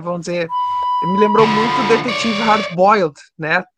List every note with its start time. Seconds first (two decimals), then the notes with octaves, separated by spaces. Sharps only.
0.50 B5
1.38 D3 F3
2.09 C#5 D5